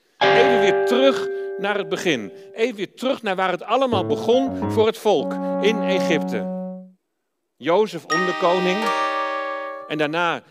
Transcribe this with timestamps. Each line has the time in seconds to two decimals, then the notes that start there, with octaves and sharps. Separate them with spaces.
0.21 G4 D5 F5 G#5
3.92 A2
4.09 A3
4.33 F5
4.47 F#2
4.62 G#2
5.16 F#3 C#4
8.10 D#4 G4 D#6 A#6
8.82 A#4 C#5 D5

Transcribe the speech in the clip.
Even weer terug naar het begin. Even weer terug naar waar het allemaal begon voor het volk in Egypte. Jozef onderkoning. En daarna